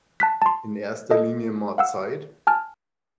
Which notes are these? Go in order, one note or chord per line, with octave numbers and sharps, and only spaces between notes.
A5 F#6 B6
A5 C6
A4 D#5
F5 F#5 E6
G#5 A5 F6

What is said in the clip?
in erster Linie mal Zeit.